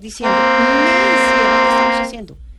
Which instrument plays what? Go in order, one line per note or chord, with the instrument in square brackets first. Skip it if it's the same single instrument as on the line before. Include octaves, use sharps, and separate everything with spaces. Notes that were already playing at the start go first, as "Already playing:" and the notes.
[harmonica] A#3 C4